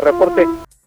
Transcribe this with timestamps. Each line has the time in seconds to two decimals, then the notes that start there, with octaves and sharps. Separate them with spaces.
0.10 F4
0.27 F4
0.34 E4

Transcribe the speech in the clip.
reporte,